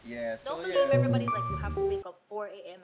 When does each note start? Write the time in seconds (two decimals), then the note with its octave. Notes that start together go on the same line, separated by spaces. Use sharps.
0.76 C#5
0.93 B2
1.09 A#2
1.28 D6
1.50 D2
1.64 D#2
1.77 G4